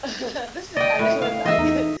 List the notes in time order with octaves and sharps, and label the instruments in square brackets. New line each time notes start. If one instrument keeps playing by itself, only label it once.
[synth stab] D5 [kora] D#5 G5
[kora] A2 [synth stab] E4
[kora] F5
[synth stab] E3 G#3 [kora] D#5 E5
[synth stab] E2 D#4